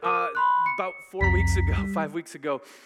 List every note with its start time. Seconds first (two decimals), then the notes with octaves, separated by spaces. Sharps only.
0.03 A#4 D6 D#7
0.35 B5 C6 F#6
0.66 C#7
1.21 C2 F2 A#5 B6
1.78 G3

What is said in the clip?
Uh, about four weeks ago, five weeks ago,